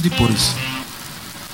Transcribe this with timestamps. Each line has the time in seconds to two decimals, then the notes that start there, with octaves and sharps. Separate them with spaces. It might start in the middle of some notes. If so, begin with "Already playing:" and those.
0.12 C4
0.30 B1
0.56 C3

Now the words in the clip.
depois.